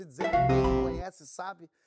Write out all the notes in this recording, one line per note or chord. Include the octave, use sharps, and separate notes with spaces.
A4 E5
C2 F3 F#4 F5
C3 D#5
A#1 B2 B5